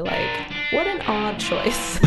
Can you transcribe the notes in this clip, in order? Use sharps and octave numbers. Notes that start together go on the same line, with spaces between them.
D4 A#4
D4
G#2 C#3
E3 F4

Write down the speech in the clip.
like what an odd choice.